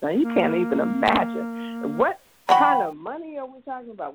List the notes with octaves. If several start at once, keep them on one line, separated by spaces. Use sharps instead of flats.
A#3
E3 F#3 F#4 F#5 G5 B5